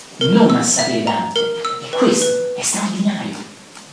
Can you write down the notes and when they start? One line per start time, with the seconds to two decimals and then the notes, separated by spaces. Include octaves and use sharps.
0.21 A#4
0.50 E6
0.79 E5
1.07 A#5
1.36 A#4
1.65 E6
1.93 B4
2.22 B4